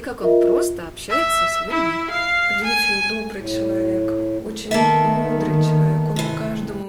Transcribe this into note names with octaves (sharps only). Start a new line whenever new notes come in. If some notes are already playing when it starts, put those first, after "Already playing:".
F4 A#4 D#5 E5
E5
E4
F5
G#5
A2
D#3 A#3 B3 A4 E5 A5
C3 E3